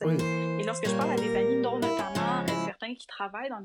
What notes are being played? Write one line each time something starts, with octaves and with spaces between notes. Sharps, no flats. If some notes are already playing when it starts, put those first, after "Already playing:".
Already playing: E3 A#3
C5
A#2 G3 A#3 C#5
C5
A#4
E4
C#4
C#3 F3 G#3
E4